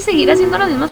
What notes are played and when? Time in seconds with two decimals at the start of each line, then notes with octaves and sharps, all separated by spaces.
0.13 A#2 F#4
0.28 B2
0.42 A#2
0.57 B2
0.72 B2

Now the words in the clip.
seguir haciendo las mismas